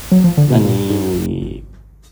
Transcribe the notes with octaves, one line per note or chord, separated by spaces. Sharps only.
F#3
F3
D3
B2
A#2
G#2